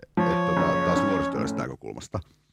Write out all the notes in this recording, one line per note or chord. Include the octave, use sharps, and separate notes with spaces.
F3 C#5
F#1
C#4
A2